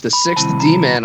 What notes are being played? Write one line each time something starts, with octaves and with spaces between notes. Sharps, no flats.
B5
C3 D#3 G3 C4 E4 A5
A#5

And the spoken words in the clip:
the sixth D man